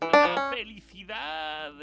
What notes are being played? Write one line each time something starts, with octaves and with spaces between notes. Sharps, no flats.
E3
D4
F3
C#4